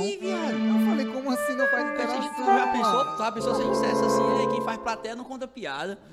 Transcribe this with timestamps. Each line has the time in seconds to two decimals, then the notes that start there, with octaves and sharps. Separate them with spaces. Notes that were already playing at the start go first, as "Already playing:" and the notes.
0.19 A3 D5
1.31 D5
1.58 C#5
1.77 D4
2.31 A5
2.45 G4
2.58 A5
2.82 D#6
3.38 C#2 C#3 A3 B4 C5